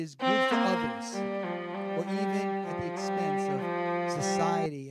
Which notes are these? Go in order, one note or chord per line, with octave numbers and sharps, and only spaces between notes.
C4
A#3
G3
F3
G3
G3
F3
G3
F3
G3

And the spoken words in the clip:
is good for others, or even at the expense of society